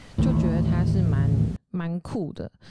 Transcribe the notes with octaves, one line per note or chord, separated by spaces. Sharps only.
A1 D#2 A2